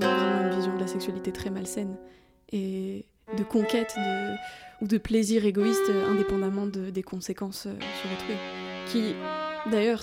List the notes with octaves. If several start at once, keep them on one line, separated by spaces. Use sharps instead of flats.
F#3 C4
A3
A4 E5
F#5
G4
F#3 C#4
D#4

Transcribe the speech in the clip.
ont vraiment une vision de la sexualité très malsaine. Et de conquête de, ou de plaisir égoïste euh, indépendamment de, des conséquences euh, sur autrui. Qui d'ailleurs